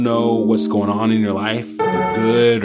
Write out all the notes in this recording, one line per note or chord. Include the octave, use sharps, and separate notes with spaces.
A3 D#4 G4
F#3 A4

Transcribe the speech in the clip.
know what's going on in your life, the good